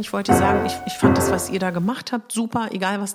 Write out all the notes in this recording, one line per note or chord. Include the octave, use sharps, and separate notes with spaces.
G1 F2 C3 F#5
G1 F2 C3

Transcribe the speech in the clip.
Ich wollte sagen, ich, ich fand das, was ihr da gemacht habt, super, egal was